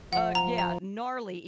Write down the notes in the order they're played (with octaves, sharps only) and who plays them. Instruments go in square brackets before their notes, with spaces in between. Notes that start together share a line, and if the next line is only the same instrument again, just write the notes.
[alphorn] F3 [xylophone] F#5
[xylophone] A#5
A#5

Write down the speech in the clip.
Uh, yeah, gnarly.